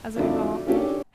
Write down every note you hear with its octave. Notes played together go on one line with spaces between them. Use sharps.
F2 D3 D#3 F#3 A3 D4
D#3 C#4 D4 G4 A4